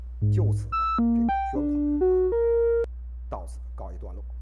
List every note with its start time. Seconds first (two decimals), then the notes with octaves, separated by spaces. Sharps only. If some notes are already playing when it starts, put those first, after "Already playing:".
0.22 G#2
0.72 E6
0.99 A#3
1.29 G5
1.55 D4
2.01 F#4
2.32 A#4